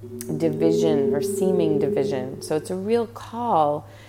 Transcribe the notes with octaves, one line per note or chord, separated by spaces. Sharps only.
A#3 F#4
A#3 G4
A#3 G#4
A#3
G#3 G4
G4
F#4
G#4
G#3 A4
F#4
F4
D4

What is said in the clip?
division or seeming division. So it's a real call